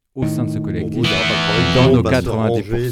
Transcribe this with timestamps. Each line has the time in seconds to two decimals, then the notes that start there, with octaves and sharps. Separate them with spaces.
0.22 A2 D#3
1.04 E3 B3
1.58 F2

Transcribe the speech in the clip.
au sein de ce collectif. Pour vous, il n'y aura pas de problème. Dans Tout nos 90%.